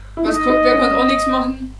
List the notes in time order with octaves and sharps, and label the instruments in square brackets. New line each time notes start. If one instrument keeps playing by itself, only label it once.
[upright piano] E4
[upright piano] D#4 [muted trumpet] D#5
[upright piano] D#4
C#4